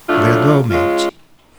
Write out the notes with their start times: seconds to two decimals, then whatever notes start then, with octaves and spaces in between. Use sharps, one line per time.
0.08 A2 F#3 A3 D4 F4
0.71 G#3 C#4 F4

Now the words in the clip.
gradualmente.